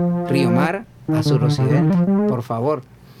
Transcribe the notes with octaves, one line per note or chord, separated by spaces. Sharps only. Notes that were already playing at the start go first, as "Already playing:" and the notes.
Already playing: F3
D#3
D3
D3
C3
D3
F3
D#3
G3
F3
G3
G#3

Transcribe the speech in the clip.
Río Mar a suroccidente, por favor.